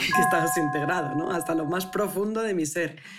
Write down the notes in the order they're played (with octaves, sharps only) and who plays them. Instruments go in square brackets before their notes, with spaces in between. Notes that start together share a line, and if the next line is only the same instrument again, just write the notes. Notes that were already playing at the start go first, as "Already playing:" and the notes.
[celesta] F#5 C6 G#6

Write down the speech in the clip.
que estaba desintegrado, ¿no? Hasta lo más profundo de mi ser.